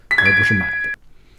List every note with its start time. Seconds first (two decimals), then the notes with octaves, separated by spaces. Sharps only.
0.11 B6
0.18 G#6
0.26 D7